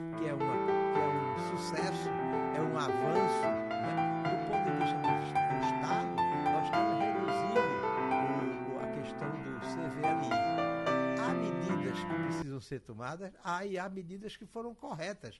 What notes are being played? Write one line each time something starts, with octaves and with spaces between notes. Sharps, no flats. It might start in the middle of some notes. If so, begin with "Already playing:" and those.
Already playing: E3
A2
A4
G3
G4
G2 A4
F3
E2 G4
G4
C3
A4
B2
G4
A3
A4
A2 E5
F5
E3
G5
D2 F5
G5
D3
G5
A5
D2 G5
G5
C3
A5
F2 G5
A5
D3
G5
A2 F5
G5
G3
F5
C2 B4
A4
C3
G5
B2
A3
C2
C3
A2 G5
F5
E3
D5
C3 D5
F3
G2
E3